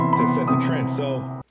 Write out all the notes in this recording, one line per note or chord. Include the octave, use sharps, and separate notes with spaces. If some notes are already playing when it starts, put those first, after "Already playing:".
Already playing: C3 E3 E5 B5 C6
B5
B3 C6
C3 D#6